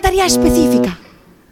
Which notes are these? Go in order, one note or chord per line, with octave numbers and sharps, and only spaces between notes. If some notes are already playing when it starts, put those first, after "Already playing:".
B2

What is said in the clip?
tarea específica